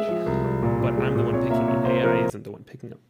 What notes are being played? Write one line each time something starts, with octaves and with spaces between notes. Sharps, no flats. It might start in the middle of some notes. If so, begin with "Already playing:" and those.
Already playing: G#3 E5
F3
C2
C2
A#2
A#2
G#3
A#2
C3 C#5
A#3 E5
C3 C#5
C3 C5
F3 A#4